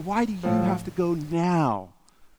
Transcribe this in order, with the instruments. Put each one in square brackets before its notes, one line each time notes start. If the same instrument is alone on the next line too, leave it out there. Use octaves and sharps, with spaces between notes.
[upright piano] A2 F3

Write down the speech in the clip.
Why do you have to go now?